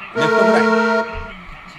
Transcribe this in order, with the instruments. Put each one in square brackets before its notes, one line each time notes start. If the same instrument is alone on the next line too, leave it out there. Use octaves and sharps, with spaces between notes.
[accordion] A3 A#4